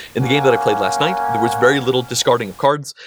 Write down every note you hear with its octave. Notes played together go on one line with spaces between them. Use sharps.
A#3 C#4 F#5 G#5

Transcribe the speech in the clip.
In the game that I played last night, there was very little discarding of cards.